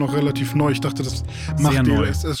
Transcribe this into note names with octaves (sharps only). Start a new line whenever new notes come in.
C#4
A#2
C#4
A#2
A#2
D#2
D#2
D#3
D#2
D#2
D#2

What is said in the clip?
noch relativ neu. Ich dachte, das macht. DLSS